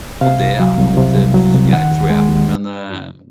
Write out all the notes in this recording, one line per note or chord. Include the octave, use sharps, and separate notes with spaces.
C3 F5
C2
F#3
C2
C3
C2
F#3
C2
D#3 F#5
D#2
G#3
D#2